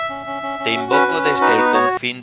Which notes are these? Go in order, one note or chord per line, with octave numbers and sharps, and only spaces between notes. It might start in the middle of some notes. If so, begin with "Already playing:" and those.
Already playing: E5
C#4
C#4
C#4
C#4
F#4
C#4 B4
C#4
F#4
D#4 B4
B3 B4
F#4 C#5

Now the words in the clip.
Te invoco desde el confín